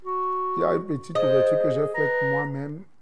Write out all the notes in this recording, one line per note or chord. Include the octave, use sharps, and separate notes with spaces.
F#4
G#4 C5 D#5
B4 A#5